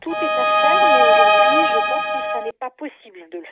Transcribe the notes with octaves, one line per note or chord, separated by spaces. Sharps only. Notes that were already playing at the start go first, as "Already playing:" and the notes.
D#5 G#5